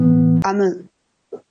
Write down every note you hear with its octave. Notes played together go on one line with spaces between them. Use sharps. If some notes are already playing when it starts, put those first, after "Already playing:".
Already playing: A2 E3 B3